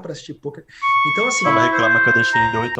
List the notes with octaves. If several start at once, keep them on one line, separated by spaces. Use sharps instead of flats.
C#6
E4
C5
A#5